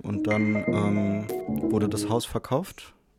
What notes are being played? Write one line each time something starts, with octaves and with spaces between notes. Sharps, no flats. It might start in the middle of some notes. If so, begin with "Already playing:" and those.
D#4
C7
D#5
F3
E5
F#4
D2
E4
G#2